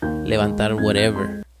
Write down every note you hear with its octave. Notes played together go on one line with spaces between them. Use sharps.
D#2 G6
G#3
F2 G#6
G6
G#3 C6